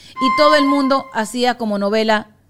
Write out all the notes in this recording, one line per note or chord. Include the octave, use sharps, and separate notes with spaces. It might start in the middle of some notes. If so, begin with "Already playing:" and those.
C6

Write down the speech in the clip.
y todo el mundo hacía como novela.